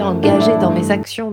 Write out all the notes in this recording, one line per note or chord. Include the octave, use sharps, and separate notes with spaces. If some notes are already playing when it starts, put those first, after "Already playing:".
Already playing: F#2 F#3 A3
A2 E3 A3 D4
E4
G2 E3 A3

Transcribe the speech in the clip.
engagée dans mes actions,